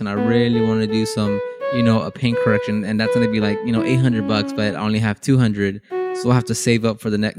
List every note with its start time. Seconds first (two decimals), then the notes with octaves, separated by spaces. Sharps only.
0.17 B3
0.53 A4
0.89 A4
1.25 B4
1.61 C#5
2.32 B4
3.05 B4
3.41 A4
3.76 E4
4.12 C#4
5.92 F#4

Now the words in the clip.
and I really want to do some, you know, a paint correction. And that's going to be like, you know, 800 bucks, but I only have 200. So I'll have to save up for the next.